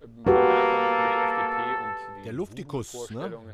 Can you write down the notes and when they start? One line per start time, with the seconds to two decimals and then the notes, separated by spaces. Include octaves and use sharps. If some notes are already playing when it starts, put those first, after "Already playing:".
0.27 A#3 F#4 G4 A4 B4